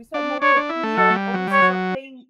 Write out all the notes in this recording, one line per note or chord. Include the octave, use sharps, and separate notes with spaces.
D4
D4 C#5
D4
E4
A3
F#3 A4
A3
G3
F#3
G3 C#5
F#3